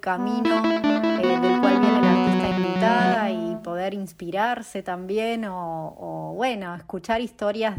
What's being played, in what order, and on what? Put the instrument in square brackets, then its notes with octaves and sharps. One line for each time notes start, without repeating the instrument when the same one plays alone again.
[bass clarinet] B3
[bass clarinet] A3 [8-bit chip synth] E4
[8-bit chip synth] E4
[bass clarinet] A3 [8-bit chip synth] D4
[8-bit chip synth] E4
[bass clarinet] B3 [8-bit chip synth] F#4
[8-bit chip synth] F#4
C#4
A3
F#3
[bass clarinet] A3
A3